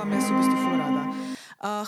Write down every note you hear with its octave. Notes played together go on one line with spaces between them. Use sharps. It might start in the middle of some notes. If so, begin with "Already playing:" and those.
Already playing: D#3 G#3
C4